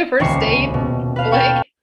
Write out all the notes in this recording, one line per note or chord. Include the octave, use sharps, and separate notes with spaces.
D#1 C#2 C3 C#6 C7
B2
B4 F5
A4 F5 G5 C#6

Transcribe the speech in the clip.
ever stayed, Blake?